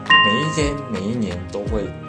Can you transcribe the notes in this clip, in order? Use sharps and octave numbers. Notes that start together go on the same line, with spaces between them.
C6 A#6 F7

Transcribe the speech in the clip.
每一天每一年都会